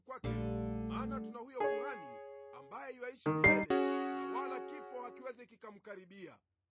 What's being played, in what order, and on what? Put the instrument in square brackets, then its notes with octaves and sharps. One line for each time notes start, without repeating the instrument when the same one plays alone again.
[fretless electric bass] A#1 A#2 [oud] D3 G3 F5 [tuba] A3
[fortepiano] G#4 C#5
D#3
[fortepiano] G3 D#4 [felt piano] C7
[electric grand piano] C#4 F#4 G#4